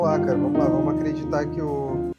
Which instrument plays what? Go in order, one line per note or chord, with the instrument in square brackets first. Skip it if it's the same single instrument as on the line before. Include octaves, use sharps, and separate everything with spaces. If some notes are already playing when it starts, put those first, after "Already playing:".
Already playing: [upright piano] G1 G2 D#3 G3
F4
D4
F1 D#2 D3 F3 D#4
F1 D#2 D3 F3
D2 C3 F3 F4